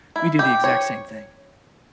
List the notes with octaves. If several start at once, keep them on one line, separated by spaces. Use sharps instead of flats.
E4
G4
C#5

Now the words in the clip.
we do the exact same thing.